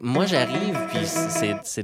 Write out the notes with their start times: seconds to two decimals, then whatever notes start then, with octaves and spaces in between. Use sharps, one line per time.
0.15 F#3
0.36 E4
0.55 F#3
0.75 E4
0.95 E3
1.16 E4
1.36 E4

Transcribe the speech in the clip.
moi, j'arrive, puis c'est